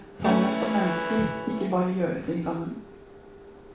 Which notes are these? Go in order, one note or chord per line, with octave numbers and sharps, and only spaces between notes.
E3 A3 C#4